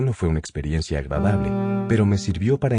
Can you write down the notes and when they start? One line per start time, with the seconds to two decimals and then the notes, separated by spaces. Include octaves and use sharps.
1.13 A#2 G3